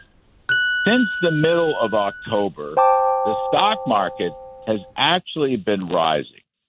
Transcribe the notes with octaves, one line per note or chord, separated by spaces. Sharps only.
F#6 F#7
C5 G5 A5 D6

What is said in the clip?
since the middle of October, the stock market has actually been rising.